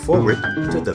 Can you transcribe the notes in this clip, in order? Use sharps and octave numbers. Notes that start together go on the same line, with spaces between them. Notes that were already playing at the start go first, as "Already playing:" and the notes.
A#2
F#6
G6
D#3
E2